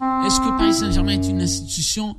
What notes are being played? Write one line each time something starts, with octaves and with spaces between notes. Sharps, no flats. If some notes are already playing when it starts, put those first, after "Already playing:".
C4
E4
F#2